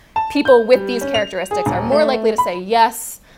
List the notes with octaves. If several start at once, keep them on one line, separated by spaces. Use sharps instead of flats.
A5
G6
G3
C#4
F7
G#4
D#1
A3
B5